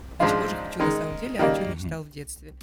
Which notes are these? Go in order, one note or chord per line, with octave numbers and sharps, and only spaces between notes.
G#2 F3 G#3 D4 F4
D#3 G#3 D#4
D#3 G3 A#3